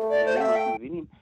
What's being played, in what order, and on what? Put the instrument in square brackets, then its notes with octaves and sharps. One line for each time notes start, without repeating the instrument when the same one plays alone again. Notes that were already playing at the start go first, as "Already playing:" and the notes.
Already playing: [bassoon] A3
[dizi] D5
C5
G5
E5
G5